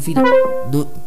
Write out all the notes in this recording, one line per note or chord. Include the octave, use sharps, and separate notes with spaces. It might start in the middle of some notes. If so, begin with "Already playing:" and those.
C4
B4
C5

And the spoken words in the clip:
final? No,